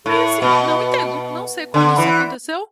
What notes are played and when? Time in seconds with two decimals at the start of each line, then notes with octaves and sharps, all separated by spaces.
0.06 A2
0.42 B2
1.74 D3
1.98 E3